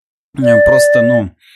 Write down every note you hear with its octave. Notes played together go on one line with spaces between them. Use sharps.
D5